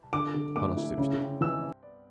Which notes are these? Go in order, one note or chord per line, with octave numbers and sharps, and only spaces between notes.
D3 D6
D3
A3 D6
E4
C#3
C#3
E3 E6